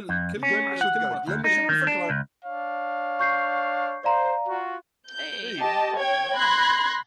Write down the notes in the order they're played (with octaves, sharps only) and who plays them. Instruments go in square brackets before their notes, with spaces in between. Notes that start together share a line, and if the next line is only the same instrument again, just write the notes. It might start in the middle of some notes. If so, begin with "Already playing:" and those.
[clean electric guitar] F2
C#4
F#5
D2
D#4
D#3
D4
C#2
[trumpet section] D4 C#5 F5
[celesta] C#6 G6 C7
[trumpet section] C5 [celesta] D5 F5 A#5
[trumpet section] F4 F#4
[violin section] G6
G4 D#5 A5
C#5 G5 G#6
B5 C6 F#6 G#6 A#6